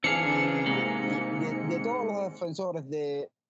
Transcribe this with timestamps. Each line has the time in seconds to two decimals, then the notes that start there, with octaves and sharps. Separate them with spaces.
0.04 E3 C4 D4 G#4 F5 C#7
0.66 G#2 C3 A#3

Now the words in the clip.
y, de, todos los defensores de,